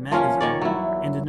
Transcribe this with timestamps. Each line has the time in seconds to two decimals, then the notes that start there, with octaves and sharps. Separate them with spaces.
0.11 F3 A#3 C#4 C#5
0.41 D#3 C#5 D5
0.62 F#3 E4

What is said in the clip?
magazine and in